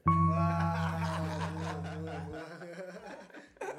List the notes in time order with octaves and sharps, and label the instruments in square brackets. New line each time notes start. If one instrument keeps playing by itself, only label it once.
[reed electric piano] F#2 E3 C#6